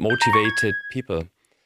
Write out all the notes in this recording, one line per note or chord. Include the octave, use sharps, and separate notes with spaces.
G6
A#5
C#6
G#6